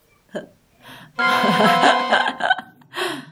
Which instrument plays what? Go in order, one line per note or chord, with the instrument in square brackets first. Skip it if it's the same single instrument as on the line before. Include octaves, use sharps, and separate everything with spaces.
[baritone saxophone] B3 [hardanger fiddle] C5 C6 [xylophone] F6 G#6 C7
[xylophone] F5 E6 G#6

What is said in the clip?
哈哈哈哈哈